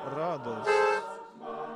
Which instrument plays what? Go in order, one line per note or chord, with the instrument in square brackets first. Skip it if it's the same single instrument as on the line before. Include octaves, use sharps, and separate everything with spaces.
[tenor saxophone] G#4 [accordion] A4 C5 A5